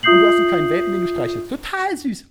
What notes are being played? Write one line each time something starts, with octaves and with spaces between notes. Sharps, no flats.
F4 E5 D#6 G6 C7 F#7